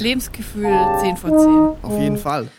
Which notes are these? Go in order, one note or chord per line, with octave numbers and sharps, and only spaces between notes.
B1 C#3 G3 G4 F5 A5
D#4
G#3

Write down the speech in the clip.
Lebensgefühl 10 von 10. Auf jeden Fall.